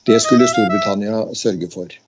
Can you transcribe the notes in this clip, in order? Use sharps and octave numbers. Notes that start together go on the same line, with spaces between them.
E5
D#5
E5
F5
E5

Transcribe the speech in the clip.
Det skulle Storbritannia sørge for.